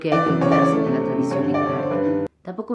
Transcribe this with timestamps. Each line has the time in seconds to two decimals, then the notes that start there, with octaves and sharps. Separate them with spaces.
0.12 E3 D5
0.27 F#2
0.41 C#3 C#5
0.52 D5
0.56 C#3
0.62 C#5
0.72 A3
0.87 C3
1.02 C3
1.16 C3
1.30 G2 C#5
1.46 D3
1.54 D5
1.61 D3 C#5
1.75 G2 C5
1.90 G2 B4
2.06 D#3